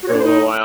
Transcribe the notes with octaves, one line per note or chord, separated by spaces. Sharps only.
F#4
C#5
D4
C5
D#4